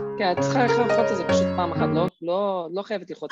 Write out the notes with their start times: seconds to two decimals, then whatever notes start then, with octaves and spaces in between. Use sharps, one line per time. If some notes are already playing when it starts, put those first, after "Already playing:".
Already playing: C#3 G#3
0.37 C#3 C#5
0.68 A#4
0.83 G#3
0.89 D#5
0.98 C#5
1.29 F#2 C#5
1.75 D#3 A#3